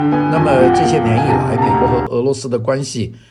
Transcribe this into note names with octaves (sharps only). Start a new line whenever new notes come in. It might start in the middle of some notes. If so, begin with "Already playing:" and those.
Already playing: D3 G5
B3 G#5
F2 G#5
G5
A#2 F#5
G5
A#3
B1
G#5
C3 A5
A#3
A5
A#5
D2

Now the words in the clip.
那么这些年以来，美国和俄罗斯的关系